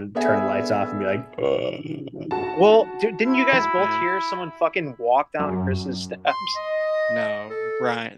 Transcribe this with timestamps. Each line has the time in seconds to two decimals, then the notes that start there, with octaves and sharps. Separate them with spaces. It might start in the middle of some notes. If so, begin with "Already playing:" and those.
0.15 B3 D4 G#4 A4 E5 G#5
2.31 F#4 A5
3.25 E4
5.39 F#2
6.28 C6
6.56 D#5
7.50 A4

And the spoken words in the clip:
and turn the lights off and be like, Well, dude, didn't you guys Oh, both man. hear someone fucking walk down Chris's steps? no, Brian.